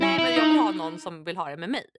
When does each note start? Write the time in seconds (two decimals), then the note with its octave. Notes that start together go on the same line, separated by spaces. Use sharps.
0.01 E4
0.18 E4
0.36 D#4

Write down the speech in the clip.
nej men jag vill ha någon som vill ha det med mig.